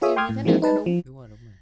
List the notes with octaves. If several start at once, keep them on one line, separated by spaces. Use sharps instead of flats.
F4 G#4 C#5 E5 D#6
G5 C6 D6 D#6 F6 G#6
A2
E3 F3 G#3 A#3 C4 D#4
D#4 B4 A5
F3